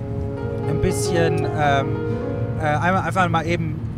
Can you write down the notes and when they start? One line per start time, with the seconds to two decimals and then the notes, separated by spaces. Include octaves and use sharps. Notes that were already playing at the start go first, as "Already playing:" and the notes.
Already playing: C#3
0.37 A#4
0.63 G#4
0.90 G#4
1.05 F#4
1.16 G#4
1.42 D#3 F4
1.60 B3 A#4
1.68 G#4
1.78 D#4
1.95 A#4
2.09 A#3 B4
2.21 C#4 C#5